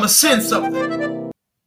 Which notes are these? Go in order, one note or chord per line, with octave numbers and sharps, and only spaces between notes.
C3 E3 A#3 E4 E5
G5
C5
D5
E5
D5